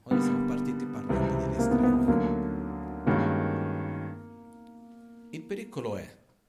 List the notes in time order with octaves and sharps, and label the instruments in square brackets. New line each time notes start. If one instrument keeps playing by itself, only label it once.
[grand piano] D3 G3 A#3 [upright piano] B3
[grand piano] C#2 C3 E3 G3 C4
[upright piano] A#3
B3
B3
B3
[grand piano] D2 D3 F#3 [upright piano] A#3
[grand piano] G2 D#3 G#3 C#4 F#4 [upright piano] A#3